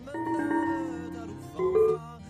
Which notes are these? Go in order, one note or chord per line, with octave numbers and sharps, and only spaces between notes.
E4
E4
D4
E4
E4
F#4
A4